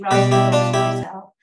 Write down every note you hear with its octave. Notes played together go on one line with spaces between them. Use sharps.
B2 G3 G4 B4
E4 G4
D4 F4
E4 G4